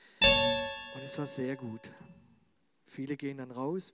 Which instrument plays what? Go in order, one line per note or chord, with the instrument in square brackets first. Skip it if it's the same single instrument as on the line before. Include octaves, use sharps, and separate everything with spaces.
[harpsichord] C#5 A5